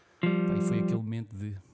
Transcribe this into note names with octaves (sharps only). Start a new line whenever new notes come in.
F3 G3